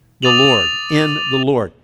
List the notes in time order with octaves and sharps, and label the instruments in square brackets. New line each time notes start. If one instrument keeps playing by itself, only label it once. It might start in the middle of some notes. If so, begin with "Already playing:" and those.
[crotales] D6 D#6 A6 D#7 F7 F#7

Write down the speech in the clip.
the Lord, in the Lord,